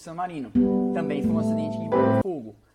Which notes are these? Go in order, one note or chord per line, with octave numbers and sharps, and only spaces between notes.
G3 B3
A3
A2 G3 C4 G4 B4